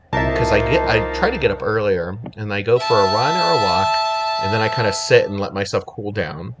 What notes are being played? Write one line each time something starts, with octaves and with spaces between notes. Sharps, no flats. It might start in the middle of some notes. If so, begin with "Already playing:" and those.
C2 F3 A#3 D#4 A#4 E5 A5
E5 A5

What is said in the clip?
because I get I try to get up earlier and I go for a run or a walk and then I kind of sit and let myself cool down.